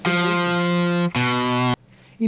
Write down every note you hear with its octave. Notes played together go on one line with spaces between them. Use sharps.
F3
B2